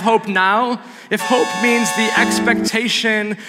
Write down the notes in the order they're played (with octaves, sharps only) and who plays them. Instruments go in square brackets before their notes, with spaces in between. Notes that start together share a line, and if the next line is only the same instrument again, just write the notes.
[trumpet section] C#5 F#5 A5
[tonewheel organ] G3 A3 E4